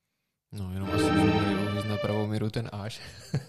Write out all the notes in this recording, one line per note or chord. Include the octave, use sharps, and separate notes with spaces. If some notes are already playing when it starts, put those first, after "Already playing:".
E2 G2 D#4 A4 G5 E6
D5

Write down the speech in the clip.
No, jenom asi bychom měli uvízt na pravou míru ten až.